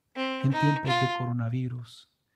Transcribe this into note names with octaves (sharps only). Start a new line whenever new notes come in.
C4
D#4
F4